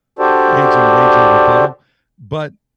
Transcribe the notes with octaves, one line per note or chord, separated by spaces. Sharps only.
D4 F#4 G4 A4 C5 D5